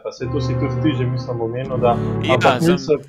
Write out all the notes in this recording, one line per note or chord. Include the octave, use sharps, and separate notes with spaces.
D#2 B2 C4
A1 D3 E3 F#3 A3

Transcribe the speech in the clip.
Pa se to si tudi ti že mislim omenil, da je ja, Milse sem...